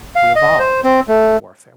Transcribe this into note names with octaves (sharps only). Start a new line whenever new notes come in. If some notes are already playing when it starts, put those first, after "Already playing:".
F5
D#5
C5
C4
A3